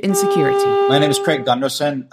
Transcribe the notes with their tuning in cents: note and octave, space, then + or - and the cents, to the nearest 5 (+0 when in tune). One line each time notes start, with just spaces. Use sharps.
G4 +30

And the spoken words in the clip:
insecurity. My name is Craig Gundersen.